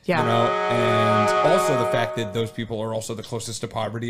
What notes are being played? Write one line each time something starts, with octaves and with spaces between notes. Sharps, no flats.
F#3 F#4 G#4 D#5